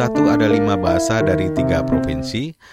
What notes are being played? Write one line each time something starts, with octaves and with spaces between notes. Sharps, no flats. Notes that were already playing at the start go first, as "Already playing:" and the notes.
Already playing: A3
D4
A#3
E4
D#3
C3
C4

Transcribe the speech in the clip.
ada lima bahasa dari tiga provinsi